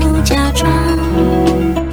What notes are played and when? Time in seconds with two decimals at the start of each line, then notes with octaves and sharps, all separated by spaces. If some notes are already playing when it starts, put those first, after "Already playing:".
1.10 F#3 B3 E4